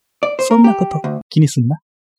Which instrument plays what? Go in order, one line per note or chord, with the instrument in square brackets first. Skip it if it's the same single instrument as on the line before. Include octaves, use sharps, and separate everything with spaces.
[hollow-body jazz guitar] D5
C5
A#4
G4
D2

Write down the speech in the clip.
そんなこと気にすんな。